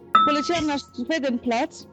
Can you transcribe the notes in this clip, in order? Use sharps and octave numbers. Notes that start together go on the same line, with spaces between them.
E6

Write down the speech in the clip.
Poleciałam na Szwedenplatz.